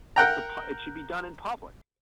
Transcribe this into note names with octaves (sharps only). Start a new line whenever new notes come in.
A#4 F#5 G5 A#5